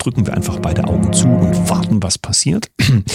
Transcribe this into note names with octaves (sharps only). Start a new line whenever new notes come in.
G#1 G#2 F3